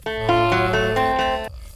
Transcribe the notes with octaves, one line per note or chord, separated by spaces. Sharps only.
A3
F4
F#3
A3
C4
A3